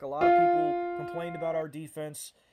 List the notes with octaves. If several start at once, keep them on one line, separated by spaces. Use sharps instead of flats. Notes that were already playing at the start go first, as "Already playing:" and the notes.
F4